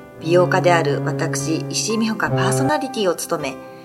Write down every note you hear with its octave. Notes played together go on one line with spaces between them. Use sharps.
C#3
C3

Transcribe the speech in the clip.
美容家である私石井美穂がパーソナリティを務め